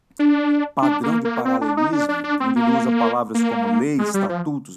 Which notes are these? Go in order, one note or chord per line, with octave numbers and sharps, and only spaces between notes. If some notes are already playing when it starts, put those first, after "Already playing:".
D4
D4
A#3
A#3
C4
D4
D#4
D4
D4
D4
C4
A#3
A#3
G#3
G3
F3